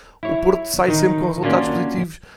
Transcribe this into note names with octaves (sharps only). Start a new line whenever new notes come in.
E4 C#5
D#3 D#4
A#3 C#4 D4 F4 F#4